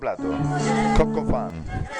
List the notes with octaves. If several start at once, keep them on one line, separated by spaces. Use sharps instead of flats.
C#4
D3
A3